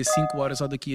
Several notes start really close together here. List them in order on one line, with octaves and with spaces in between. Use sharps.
D#5 D#6 F#5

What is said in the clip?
a cinco horas ou daqui